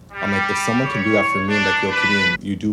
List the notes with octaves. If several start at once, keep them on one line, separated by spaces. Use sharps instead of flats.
G3
C#5
D4
B4